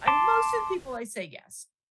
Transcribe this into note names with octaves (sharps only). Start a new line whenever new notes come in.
A5 C6 D6